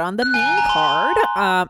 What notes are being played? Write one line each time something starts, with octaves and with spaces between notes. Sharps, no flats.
F#6
G#5
A#5
A#5
C6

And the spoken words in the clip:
on the main card. Um,